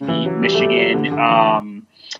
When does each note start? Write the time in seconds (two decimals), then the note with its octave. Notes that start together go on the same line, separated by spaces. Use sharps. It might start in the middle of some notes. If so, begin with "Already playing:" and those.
Already playing: C#3
0.08 E3
0.25 F#3
0.42 G3
0.55 A3
0.59 G3
0.77 F#3
0.94 D3
1.12 D3
1.29 E3